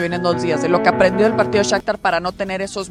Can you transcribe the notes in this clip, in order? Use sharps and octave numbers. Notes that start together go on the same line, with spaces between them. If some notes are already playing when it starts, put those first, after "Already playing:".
Already playing: G#6
B2
B2
C#4
A3
B2
A3
B2
B2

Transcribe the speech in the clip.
viene en dos días, de lo que aprendió del partido Shakhtar para no tener esos